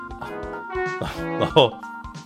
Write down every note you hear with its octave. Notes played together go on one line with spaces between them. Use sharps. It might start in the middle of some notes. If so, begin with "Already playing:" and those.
G#2 E3 G#3 B3 G#4
F#4
E2 E3 C#4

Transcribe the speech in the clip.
啊。然后